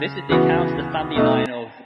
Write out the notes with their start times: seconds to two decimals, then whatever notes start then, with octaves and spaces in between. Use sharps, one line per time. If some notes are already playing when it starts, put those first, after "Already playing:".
Already playing: C#3
0.29 C#3 E3 B3 F#4
1.16 B2 A3 D#4